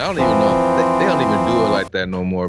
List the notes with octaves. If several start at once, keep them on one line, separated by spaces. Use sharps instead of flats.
E3 F3 C4